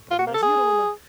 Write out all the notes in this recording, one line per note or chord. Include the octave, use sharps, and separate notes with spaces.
F4
F#4
A#3
A4
G#4